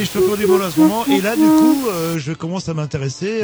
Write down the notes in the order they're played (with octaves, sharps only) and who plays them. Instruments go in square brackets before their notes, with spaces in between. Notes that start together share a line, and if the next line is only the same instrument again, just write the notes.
[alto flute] F#4
G#4
F#4
D#4
C#4
D#4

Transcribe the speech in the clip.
est champion du monde en ce moment. Et là, du coup, euh, je commence à m'intéresser.